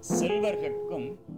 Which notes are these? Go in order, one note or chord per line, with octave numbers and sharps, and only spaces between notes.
F3 G#3 A3 B3 F4
G#4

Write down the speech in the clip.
செல்வர்கட்கும்